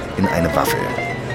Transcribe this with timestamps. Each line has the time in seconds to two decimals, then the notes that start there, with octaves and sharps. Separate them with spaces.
0.24 A#4
0.37 E5
0.53 C#4
0.67 A#4
0.80 B4
0.98 F5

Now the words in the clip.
in eine Waffel.